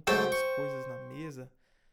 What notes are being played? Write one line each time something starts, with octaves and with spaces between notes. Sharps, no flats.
G#2 F#3 A3 C5 G5
C#6